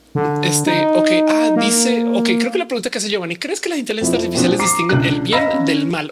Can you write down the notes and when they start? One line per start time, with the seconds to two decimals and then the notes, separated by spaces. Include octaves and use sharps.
0.15 D3
0.66 D#4
1.56 A#3
4.01 F2 F3 E4
4.35 A#2 F3 C4 D4 F#4
4.59 A#5 D6 C7
4.89 C#2 D4 F#6
5.32 D#5 F5 A#5 B5 E6 A#6
5.53 C#4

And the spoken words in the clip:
Este, ok, ah, dice, ok, creo que la pregunta que hace Giovanni, ¿crees que las inteligencias artificiales distinguen el bien del mal?